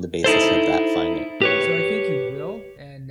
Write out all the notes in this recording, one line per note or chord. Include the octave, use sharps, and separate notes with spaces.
D#4 E4 A4 C5
G4 B4 C#5